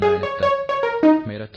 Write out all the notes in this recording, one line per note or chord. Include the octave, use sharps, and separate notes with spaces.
G#4
C#5
C#5
C#5
A#4
D#4